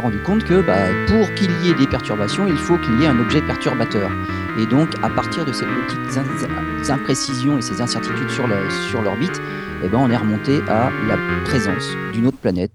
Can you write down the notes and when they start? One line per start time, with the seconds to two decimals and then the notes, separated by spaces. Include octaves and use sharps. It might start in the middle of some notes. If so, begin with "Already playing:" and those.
Already playing: G4 A4
0.08 D2
0.29 D2
0.49 E3 A4 B4
0.68 A3
0.89 A2
1.09 A2
1.28 E3
1.48 G3
1.69 C#3 D#4 F4
1.89 C#3
2.08 D3
2.29 G3
2.49 D#2 D#4 F4
2.69 D#2
2.89 B2
3.08 G3
3.29 E2 D4 E4
3.49 C4
3.69 D3
3.89 F#3
4.08 F#2 D#4
4.29 F#2 D4 E4
4.48 E3 D#4 F4
4.69 G3
4.89 A2
5.08 C4
5.29 G#3
5.48 C4
5.59 F4
5.68 B2 D4 E4
5.88 B2 D#4
6.08 C#3 D4
6.29 E3 D#4
6.48 D#2 D#4
6.68 A3
6.89 G#3
7.08 C#4
7.28 B2 D#4
7.49 B2
7.69 F#3
7.88 A3
8.08 A#2 F4 G4
8.29 C#4
8.49 D3
8.68 F3
8.89 G2
9.09 A#3
9.28 D3 F#4 G#4
9.49 G3
9.68 D#2
9.89 B3
10.08 D#3 F4 G4
10.28 G#3
10.49 G2
10.69 C#4
10.89 D3
11.08 F3
11.29 F2 F#4 G#4
11.48 A3 G4 A4
11.69 C#3 G#4 A#4
11.89 F#3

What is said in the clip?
rendu compte que bah, pour qu'il y ait des perturbations, il faut qu'il y ait un objet perturbateur. Et donc, à partir de ces petites imprécisions et ces incertitudes sur l'orbite, eh ben, on est remonté à la présence d'une autre planète,